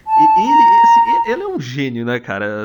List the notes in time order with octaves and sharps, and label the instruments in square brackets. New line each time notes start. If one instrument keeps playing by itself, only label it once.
[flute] A5
A#5